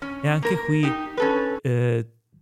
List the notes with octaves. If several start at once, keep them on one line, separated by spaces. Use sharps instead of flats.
C#4
A#3 A#4
D#4 G4
C#4 A4 B4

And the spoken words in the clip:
E anche qui eh,